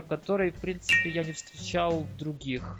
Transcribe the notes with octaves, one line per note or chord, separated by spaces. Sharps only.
A#6 D7 E7 F7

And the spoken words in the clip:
которой, в принципе, я не встречал в других